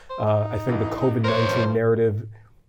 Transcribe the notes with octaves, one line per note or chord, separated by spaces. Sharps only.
C5
D#4
B1 E3
A#4 C5 C#5
G2 F3